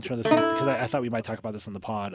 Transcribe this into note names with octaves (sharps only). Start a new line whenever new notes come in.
A3
D#4
E4